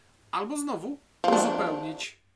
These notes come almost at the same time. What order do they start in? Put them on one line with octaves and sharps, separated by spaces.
F3 C4 D4